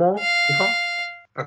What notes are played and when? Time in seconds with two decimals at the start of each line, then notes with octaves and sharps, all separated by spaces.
0.19 F5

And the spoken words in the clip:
What do you call oh, them?